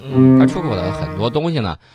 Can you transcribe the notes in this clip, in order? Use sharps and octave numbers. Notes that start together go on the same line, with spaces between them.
C3
D#3